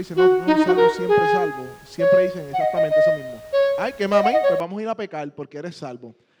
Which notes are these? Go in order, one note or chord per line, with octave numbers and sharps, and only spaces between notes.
F#4
D#4
D#4
F#4
A#4
G#4
C#5
F#5
D#5
D#5
D#5
C#5
D#5
F#5
D#5
C#5